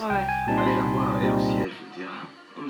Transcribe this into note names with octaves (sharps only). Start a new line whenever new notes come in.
C2 G5
G#5
A#2 G3 C4 D#4 A5
C6
B5
C2
A#2 G3 C4 D#4